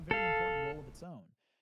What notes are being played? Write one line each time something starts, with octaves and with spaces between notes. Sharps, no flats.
A4 F5